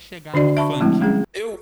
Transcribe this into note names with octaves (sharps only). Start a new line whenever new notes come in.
D3 D4 F#4 D5 D#5
E5 A5 B5 C#6
F3 G#3 A3 C4 E4
G3 G#3 C#4 G#4